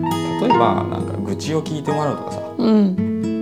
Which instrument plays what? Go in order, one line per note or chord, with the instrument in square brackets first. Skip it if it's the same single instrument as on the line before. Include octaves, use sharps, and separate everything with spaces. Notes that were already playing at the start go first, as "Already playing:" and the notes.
[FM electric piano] A5 A#5
[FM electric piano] G2 A#4 [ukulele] F4 A#5
[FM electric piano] A#4 D#5 G#5